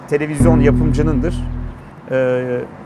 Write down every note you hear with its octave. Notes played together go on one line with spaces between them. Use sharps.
E1 B2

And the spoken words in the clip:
Televizyon yapımcınındır. Ee,